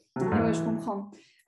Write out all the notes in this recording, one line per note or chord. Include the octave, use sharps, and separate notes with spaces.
C3
F#3
A3
G#2
E3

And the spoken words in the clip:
Et ouais, je comprends.